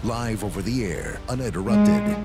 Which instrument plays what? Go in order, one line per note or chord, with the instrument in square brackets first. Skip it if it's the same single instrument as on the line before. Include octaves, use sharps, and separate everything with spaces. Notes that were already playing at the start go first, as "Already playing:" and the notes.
[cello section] G#3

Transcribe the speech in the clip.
live over the air, uninterrupted.